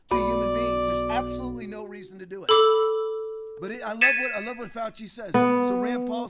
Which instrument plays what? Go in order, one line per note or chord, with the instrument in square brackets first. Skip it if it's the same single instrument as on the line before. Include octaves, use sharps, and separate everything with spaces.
[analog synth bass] B1 [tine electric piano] F#4 [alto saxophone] D5 [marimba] B5
[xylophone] A4 B5 D6 E6
G#6 A6 B6 C#7 D#7 E7
[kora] B3